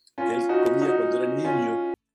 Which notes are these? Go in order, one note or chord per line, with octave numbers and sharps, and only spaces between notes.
C#4 F4
D#4 F#4
D#4 F#4
C#4 F4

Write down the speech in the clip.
que él comía cuando era niño